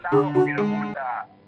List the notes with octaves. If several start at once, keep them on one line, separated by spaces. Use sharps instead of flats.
D3 G#4
D3 F#4
G#3